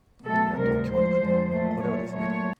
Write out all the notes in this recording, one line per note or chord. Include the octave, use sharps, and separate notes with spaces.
B2 F#3 A3 A4
D2 C3 D#3 G3 A#4
A2 F3 G#3 C5
F2 D3 F3 G#3
A#2 F#3 A3
A#2 F#3 A3 C#5
A#2 F#3 A3 C#5